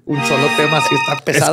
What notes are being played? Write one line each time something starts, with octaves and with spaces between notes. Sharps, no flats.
A#3 G4 A#5 D#6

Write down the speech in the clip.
un solo tema así está pesado.